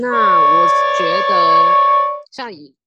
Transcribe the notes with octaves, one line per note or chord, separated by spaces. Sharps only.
C#5 D5 C#6